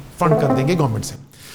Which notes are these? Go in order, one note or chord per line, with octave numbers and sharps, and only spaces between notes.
D#3
A3
B3
C#4
C4